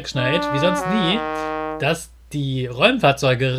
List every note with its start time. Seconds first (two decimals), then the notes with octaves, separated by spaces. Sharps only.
0.16 D4
0.80 F#3
1.12 D#3